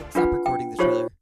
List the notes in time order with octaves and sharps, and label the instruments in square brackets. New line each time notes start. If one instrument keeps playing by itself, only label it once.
[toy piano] D4 F4 B4 F#5
G5
D#4 F4 G4 C5 C#5